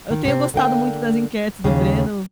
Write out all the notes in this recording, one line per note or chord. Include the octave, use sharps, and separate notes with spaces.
D#3
C3 C4
D3 A#3 G5
D#2 C#3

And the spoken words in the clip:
Eu tenho gostado muito das enquetes do Breno.